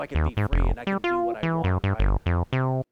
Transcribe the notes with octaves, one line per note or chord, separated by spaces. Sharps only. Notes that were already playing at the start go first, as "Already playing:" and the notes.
D#2
G#2
F1
G3
F4
E3
F#2
G2
G1
F2
C3